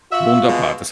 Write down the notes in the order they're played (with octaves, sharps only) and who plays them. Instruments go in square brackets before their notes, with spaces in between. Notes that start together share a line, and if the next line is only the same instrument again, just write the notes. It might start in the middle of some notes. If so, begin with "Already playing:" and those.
[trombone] F4 [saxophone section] F#4 E5
[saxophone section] B2 G#3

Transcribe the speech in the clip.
Wunderbar. Das